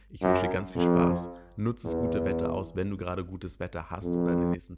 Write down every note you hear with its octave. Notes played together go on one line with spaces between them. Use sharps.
F#2
F2
E2
F2